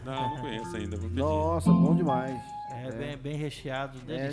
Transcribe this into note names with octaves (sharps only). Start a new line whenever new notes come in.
A5
F2
E3 F3 A3 C4
G#5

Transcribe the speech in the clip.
Não, não conheço ainda, vou pedir. Nossa, bom demais. É, é. Bem, bem recheado, bem né?